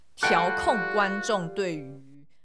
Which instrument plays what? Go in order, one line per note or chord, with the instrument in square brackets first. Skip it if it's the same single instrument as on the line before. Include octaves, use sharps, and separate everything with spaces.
[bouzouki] G3 F4 B4 [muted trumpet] F#4 [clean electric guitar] A4 F#5 G5 [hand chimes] F#6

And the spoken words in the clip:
调控观众对于